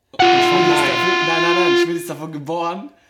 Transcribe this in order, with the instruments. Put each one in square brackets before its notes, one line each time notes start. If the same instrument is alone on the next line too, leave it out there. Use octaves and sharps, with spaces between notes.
[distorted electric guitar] F4 F#5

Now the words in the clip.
Und Schmidt Oh ist dafür, nein, nein, nein, Schmidt ist davon geboren,